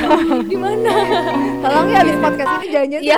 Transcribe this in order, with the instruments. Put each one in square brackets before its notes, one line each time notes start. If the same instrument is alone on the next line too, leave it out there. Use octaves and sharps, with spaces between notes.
[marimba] E4
[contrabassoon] B2
[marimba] E5 [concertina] A#5
[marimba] B3 C#4
[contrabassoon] A#1 [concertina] C5
[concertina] F#4 F#5 A#5 [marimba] C6